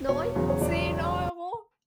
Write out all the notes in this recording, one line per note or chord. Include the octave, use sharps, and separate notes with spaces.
E1 C#5
E2 C#3 F#3
C#5
E1 D5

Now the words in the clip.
9. 10 Euro.